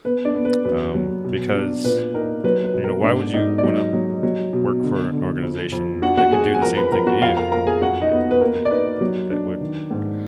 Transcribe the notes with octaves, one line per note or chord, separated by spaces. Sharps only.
B3 B4
D4 D5
B3
B4
F#2 B4
F#3
B2
D4
A#2 B4
D#4 A#4
F#3 B4
B4
B2
A#4
G#2 D4 D5
G#2 D#4 D#5
D5
F#3 D#4 D#5
F#3
F#3
B2
D3
D3
F2
F2
D4 F#4 F#5
F#4 F#5
G#3 G#4 G#5
G#5
F3 A#4 A#5
B4 B5
F3 A#4 A#5
F#4 F#5
F2 F4 F5
A#4 A#5
F2 A#4 A#5
G#4 G#5
F#2 F#4 F#5
D#4 D#5
B3
B4
A#3 A#4
D5
D#4 B4
F#3
D4
D#3
G#2